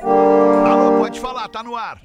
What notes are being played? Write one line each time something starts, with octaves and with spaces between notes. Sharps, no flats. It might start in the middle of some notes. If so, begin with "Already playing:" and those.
D3 G3 A#3 G4